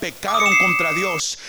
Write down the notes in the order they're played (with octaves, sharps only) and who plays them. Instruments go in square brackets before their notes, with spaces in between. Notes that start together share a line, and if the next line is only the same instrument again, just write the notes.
[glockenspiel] D6
D#6
C#7
E7
C7